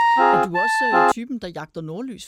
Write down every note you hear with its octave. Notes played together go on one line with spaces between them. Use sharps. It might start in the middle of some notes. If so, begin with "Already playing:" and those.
Already playing: A#5
C4 F4 G#4
A5
C4 F4 G#4